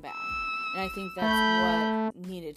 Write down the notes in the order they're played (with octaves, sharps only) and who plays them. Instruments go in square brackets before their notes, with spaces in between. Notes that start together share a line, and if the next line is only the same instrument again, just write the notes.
[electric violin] E6
[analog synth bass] A3 [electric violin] B5 G6